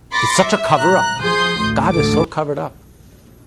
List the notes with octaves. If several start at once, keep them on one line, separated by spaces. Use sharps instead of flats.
B5 C6 D6 A6 A#6 C#7
E5
A#5 F#6
F3 G#4 C6 D#6 G6
A1 D2
A1 D2 A4 D6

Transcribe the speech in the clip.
It's such a cover up. God is so covered up.